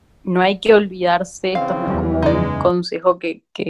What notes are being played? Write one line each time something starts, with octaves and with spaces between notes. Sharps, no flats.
C#3 E3 C4 F5
E2 F#3 G3
F#2 C#3 E3 G#3 D#4 D5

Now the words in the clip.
no hay que olvidarse, esto es como un consejo que,